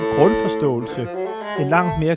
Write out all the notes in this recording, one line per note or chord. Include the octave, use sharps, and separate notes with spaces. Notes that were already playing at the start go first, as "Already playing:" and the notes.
Already playing: A2
A2
D3
F3
F3
F#3
A3
G#3
F#3
A3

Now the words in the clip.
grundforståelse, en langt mere